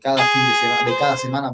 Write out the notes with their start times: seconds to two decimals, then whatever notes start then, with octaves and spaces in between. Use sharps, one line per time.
0.17 G#4
0.88 C5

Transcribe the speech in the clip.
cada fin de semana, de cada semana,